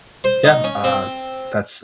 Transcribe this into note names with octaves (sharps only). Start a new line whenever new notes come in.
C5
D#4
C#4
C4